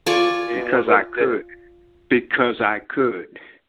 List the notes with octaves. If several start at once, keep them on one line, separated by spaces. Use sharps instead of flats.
F4 D5 G#5 C#6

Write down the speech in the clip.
He didn't Because I could. Because I could.